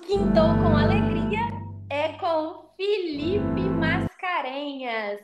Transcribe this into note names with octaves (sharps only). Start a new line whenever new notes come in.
G1 G2 E3 A3
G1 F2 E3 A3 C4